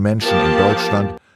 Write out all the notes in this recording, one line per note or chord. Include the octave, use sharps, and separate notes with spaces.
F3 A#3 G4 A5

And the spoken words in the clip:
Menschen in Deutschland,